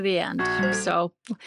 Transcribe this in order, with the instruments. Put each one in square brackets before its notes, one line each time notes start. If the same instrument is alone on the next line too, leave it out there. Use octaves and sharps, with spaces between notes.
[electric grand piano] A#1 F#4 C#6 [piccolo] G#6
[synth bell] G3 C5
A4